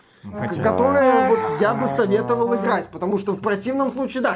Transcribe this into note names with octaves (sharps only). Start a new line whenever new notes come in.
G#3
F#2
C4
A4
C#3
B2
G3